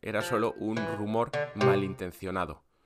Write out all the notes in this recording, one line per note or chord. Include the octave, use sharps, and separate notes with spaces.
F3
E3
D3
C3